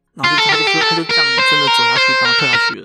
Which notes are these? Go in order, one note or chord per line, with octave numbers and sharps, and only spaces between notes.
F4
A4
G4
A4
G4
A4
A#4
C5
A#4
C5
A#4
A4
A#4